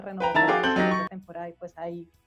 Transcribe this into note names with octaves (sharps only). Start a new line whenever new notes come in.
B4 G5 A#5
D#3 E4 A5 A#5 A6
F#4 G#4 F5 G5 D6
C4 A4 G6 F#7
F#3 D#4 G4 A#6
C#6